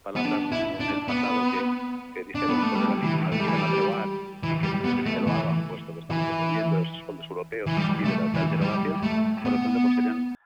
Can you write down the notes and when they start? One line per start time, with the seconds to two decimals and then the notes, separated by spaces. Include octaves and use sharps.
0.16 B3
0.25 D4
0.52 E4
0.80 D4
1.08 B3
2.35 D4
2.49 B3
2.63 A3
2.75 G3
3.04 E3
3.32 A3
3.40 G3
3.48 E3
3.57 G3
4.43 E3
4.63 G3
4.84 B3
5.06 A3
5.27 E3
6.10 E3
7.66 E3
7.77 G3
8.05 A3
8.34 E3
8.61 G3
9.03 A3
9.45 B3